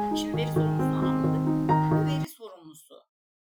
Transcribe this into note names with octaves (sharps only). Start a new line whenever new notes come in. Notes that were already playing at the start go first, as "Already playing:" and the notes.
Already playing: G#3 G#5
D#4
D#3
D#3
C4
C4
D#3
D#4
D#3 A#5
D#3